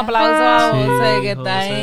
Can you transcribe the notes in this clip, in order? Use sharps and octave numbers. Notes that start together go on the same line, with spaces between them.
D#4
B4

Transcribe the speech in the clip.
aplauso a Sí, José, que está José.